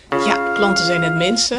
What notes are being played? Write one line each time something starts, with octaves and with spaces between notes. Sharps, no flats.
C#3 F4 F5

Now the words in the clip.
Ja, klanten zijn net mensen.